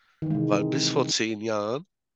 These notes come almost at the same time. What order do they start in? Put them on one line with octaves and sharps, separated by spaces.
D#3 E3 G#3 C3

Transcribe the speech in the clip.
weil bis vor zehn Jahren,